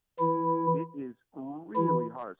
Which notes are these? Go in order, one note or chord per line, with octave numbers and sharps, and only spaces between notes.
E3 E4
E3 E4